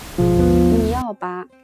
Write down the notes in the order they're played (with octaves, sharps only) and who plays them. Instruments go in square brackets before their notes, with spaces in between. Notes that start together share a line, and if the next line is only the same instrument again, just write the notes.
[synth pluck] G#1 B2 G#3 [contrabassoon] F3
[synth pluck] D#2 D3 B3